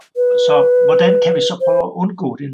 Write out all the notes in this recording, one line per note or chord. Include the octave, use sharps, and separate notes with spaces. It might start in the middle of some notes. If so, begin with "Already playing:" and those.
B4
C5